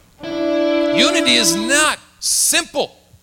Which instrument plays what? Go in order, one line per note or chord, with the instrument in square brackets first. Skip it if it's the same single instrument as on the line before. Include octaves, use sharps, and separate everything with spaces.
[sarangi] D4 [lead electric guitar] E4